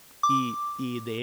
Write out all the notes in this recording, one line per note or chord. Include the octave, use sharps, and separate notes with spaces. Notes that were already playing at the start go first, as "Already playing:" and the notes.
D6